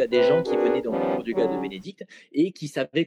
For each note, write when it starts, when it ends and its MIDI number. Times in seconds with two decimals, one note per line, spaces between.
0.12 0.38 48
0.12 0.38 71
0.45 0.76 60
0.45 0.76 62
0.45 0.76 66
0.45 0.76 68
0.45 0.76 70
0.45 0.76 71
0.88 1.15 51
0.88 1.15 53
0.88 1.15 55
0.88 1.15 59
0.88 1.15 61
1.33 1.64 50
1.33 1.64 54
1.33 1.64 55
1.33 1.64 61